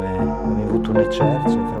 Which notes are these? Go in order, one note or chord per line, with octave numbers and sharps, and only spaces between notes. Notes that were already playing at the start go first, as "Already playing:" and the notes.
Already playing: A#4
D2
D2
F3
F3 C5
D3 A5
A#3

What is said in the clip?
eh, abbiamo avuto un ecerce, fra